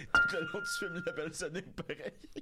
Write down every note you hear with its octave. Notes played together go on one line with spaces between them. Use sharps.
F6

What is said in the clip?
Tout le long du film, il appelle Sonic pareil.